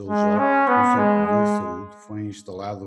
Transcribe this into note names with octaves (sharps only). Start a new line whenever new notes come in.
G#3
C#4
B3
G#3
G#3